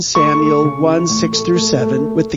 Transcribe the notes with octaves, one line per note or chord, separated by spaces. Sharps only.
A3 C#6
A3
C#3
E3
A2
A3
A3
A3
A3